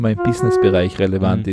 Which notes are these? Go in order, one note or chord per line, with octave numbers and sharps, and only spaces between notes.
F4
F#4